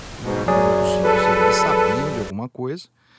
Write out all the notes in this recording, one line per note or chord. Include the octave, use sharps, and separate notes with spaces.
G#2 B2
F#2 F#3 G#4 D5
A4 B4